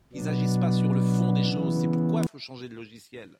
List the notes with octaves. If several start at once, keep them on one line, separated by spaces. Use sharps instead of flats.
B2 F#3 B3 D4
C#3 E3 B3